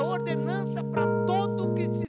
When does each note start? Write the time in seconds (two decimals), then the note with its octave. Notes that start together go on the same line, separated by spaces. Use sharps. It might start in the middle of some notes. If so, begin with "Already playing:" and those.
Already playing: C#3 G#3 A#4
0.30 C#3 G#3
0.96 A#2 G#3 A#4
1.63 A#2 G#3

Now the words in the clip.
ordenança para todo que se